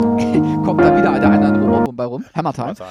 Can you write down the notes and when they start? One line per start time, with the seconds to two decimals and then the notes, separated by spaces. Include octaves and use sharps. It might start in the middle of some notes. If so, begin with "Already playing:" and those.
Already playing: G#2 A#3
0.34 D#3
0.79 C#4 F4
1.23 G#2
1.67 A#3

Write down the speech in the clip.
kommt da wieder der eine oder andere Ohrwurm bei rum, Hammertime,